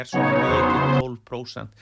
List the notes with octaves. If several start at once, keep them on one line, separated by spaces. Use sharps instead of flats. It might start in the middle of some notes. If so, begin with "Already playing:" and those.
C#3 F#3 B3 D#4 C#5
E2 C#3 F#3 B3 C5